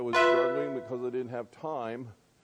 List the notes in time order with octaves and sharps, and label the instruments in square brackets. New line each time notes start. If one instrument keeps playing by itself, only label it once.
[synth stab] F4 B4 E5